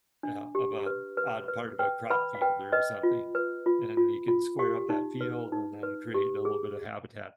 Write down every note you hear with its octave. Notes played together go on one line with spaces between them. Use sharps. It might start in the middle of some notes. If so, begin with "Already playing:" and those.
D4
G4
B4
B4
B4
B4 G5
B4 B5
F5
B4 G5
B4 D#5
F4
B4
F4
F4
F4
G4 F5
D#4
B4
D#4
B4
G4
G#4